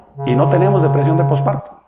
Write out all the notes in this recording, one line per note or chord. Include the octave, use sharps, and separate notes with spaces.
C#3